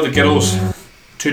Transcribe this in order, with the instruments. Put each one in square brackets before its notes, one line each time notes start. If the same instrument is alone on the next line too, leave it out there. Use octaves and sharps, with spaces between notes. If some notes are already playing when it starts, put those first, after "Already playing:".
[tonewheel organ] G2 F#3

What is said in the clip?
the girls, two